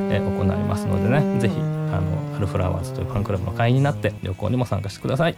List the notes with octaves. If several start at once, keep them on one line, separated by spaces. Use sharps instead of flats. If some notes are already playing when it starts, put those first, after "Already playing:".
Already playing: G3
G#3
G3
D#3
D3
C3
A#2
G#2